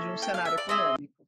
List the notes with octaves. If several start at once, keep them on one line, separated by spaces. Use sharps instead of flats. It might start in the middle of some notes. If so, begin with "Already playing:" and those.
Already playing: A#3 C#4 E4 A4
G5
F5
E5
D5
C4 E4 G#4 D#5